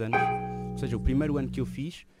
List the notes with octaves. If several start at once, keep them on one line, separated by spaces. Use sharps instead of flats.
B1 E2 G#4 G5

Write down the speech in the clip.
anos, ou seja, o primeiro ano que eu fiz,